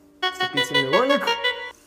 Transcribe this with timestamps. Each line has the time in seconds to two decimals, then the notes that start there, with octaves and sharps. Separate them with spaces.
0.23 F#4
0.40 F#4
0.57 B4
0.74 B4
0.93 C#5
1.10 C#5
1.27 A#4
1.44 B4